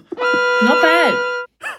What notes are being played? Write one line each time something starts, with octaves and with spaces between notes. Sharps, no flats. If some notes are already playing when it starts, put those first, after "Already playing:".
B4 F6